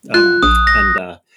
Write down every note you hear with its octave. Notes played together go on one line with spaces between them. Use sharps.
F4 F#6
A#1 D#6
A#6